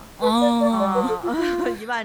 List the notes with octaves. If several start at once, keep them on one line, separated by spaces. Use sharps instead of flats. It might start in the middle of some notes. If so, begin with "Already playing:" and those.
B4
D5
D5
D5
B4
A4
F4
F4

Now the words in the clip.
哦，一万。